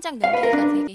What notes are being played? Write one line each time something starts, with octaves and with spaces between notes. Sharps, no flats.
F5
B4
A#4
D4